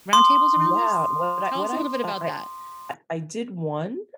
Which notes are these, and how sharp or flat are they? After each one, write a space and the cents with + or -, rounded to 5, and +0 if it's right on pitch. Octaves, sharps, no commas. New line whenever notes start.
C6 -5 D#6 -45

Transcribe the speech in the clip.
Roundtables around yeah. this? What I, Tell what us a little I- bit about I- that. I- I did one